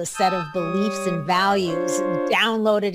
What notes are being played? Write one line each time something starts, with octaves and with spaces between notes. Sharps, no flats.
A5 D#6 E6 G6
G3 C#5 D#6
E5
D4 F4 C5 C#5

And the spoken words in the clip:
a set of beliefs and values downloaded